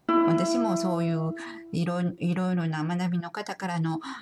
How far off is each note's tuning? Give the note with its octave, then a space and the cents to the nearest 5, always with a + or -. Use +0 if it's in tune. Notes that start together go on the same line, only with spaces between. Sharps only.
E4 +20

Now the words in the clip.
私もそういういろいろな学びの方からの